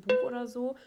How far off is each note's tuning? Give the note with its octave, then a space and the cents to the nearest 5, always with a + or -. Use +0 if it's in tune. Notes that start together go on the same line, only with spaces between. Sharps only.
B4 +40